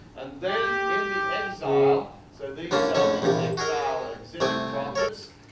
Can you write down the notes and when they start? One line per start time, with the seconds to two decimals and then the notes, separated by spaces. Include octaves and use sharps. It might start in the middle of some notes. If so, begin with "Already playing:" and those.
0.46 G4
1.62 C#3
2.71 G2 D3 A#3 C#4 D4
2.95 F2 A2 D3 G#3 C#4 C#6
3.22 A#1 E2 G2 C3
3.57 F#4 G#4 A#4 D#5
4.40 C2 A3 C4 G#5 D6 D#6
4.95 A4 A#4 C#5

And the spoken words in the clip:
And then in the exile, so these are the exile exilic prophets.